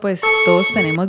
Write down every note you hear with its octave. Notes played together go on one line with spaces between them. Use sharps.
A4 C#6